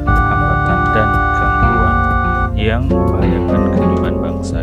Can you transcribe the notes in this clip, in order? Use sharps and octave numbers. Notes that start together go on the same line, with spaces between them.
G4 F#5
F#3 C4 F4 A4 C#5
G3 B3 C5 D5 D#5
F#3 A3 G#4 C#5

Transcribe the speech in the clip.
hambatan dan gangguan yang membahayakan kehidupan bangsa